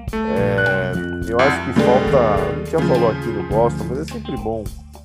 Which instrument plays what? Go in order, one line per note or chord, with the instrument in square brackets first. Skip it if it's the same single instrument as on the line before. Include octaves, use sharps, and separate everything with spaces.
[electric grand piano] A3
F#6
C2
[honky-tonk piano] B2 D3 G3 G#3
C#3 F3